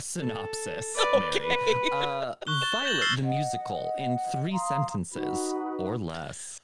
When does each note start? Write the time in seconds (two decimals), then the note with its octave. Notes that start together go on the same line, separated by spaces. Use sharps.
0.20 A4
0.96 B4 D5
1.41 B4
2.47 C#6 F#6 G7
2.60 A6 E7 G7
2.85 G6 A6 A#6 E7 F#7
3.01 E6 F6 A6 A#6 C7 G7
3.22 D#5 F#5
4.52 F5 A#5 C6 D#6
5.13 D#4 F#4 B4 B5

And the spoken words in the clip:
synopsis, Mary. Uh, Violet the musical in three sentences or less.